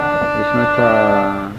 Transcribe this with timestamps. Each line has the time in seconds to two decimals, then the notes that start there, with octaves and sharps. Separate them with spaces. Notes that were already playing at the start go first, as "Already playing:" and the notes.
Already playing: D4
1.23 D4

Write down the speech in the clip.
וישנו את ה,